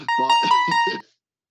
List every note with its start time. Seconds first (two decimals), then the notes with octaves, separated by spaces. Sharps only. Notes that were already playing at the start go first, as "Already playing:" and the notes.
0.08 A#5
0.30 A#5
0.51 B5
0.71 A#5